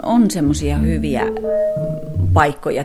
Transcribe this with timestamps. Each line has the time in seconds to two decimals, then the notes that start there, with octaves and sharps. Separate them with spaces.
0.12 D#4
0.47 D2
0.76 A3
1.20 A4
1.44 D#5
1.76 D#3
2.15 F#2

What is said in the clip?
on semmoisia hyviä paikkoja